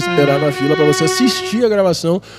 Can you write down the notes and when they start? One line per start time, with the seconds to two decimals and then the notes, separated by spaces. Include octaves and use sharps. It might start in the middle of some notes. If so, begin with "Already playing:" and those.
Already playing: F4
0.28 F#4
0.55 F#4